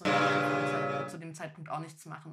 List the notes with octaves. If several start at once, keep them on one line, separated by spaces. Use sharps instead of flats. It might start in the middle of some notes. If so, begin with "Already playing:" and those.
G2 A#2 C#3